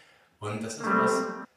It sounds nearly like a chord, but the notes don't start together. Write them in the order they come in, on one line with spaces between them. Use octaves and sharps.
A#3 A3 G3 C4